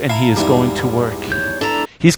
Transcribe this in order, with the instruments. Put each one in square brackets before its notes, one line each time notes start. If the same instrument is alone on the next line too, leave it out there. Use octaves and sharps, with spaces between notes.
[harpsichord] E4 [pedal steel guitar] F5 A5 A#5
[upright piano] E2 G#2 [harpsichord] G3 E4
[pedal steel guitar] C#5 G6
[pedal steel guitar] D4 E4 D5 [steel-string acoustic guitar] A4 A#5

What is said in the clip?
and he is going to work. He's